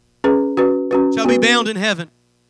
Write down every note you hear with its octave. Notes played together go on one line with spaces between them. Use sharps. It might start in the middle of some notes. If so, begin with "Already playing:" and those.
C#4 G#4 B4
C#4 F#4 B4
C#4 F#4 B4
B3 F#4 B4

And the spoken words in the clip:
shall be bound in heaven.